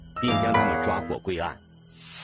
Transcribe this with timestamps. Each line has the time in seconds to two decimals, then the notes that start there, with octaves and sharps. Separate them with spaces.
0.16 D#5 E6
0.28 G2 A#2 E3 F5 D6
0.54 E2 G#4 A#4 C#5 F#5 B5 B6